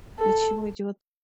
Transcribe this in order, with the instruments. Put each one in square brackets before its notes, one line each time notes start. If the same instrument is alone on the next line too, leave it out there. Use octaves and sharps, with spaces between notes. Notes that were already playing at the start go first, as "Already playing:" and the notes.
[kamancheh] A4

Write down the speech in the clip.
для чего идет,